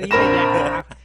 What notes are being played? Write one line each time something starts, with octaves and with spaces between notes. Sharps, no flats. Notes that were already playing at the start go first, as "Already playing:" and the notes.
A#1 C4 A#4 B5 A#6 E7